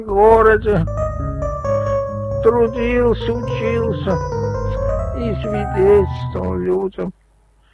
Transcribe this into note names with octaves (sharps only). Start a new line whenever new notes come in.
G1
F2
G#1
G#2
D5
D2 D#5
C#3
A#1 D5
G#2 C#5
A#1 C#5
G#2
C2 C#5
A#2
C5
A1 B4
A2
C2 A#4
B4
C3 C5
B4
F2 C5
D3
A#1 B4
B4
G#2 A#4
B4
G1 C5
F2 C#5
D#5
C#2 E5
C3 E5
C#2 D#5
F#5
G5
C3
A5
E2 B5
B2
F2